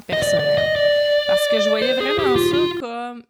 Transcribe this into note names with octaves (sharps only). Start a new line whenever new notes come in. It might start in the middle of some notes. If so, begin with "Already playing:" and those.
D#5
D5
D5
D#5
D5
C5
G#4
G4
F4
F4